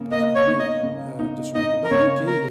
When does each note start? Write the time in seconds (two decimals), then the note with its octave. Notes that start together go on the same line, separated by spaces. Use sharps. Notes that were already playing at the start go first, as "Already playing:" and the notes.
Already playing: C#3 A#3
0.11 A#3 D#5
0.35 C#5
0.47 D#4
0.59 D#5
0.83 C#3
1.19 D#4
1.55 D#4 D#5
1.84 A#4
1.91 C#3 C#5
2.27 A#4